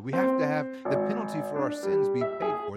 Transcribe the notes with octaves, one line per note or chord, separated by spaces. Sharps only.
C4
G#1
D4
G3
E5
G#4